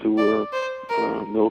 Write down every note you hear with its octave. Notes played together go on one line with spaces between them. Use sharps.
D5
C5
A#4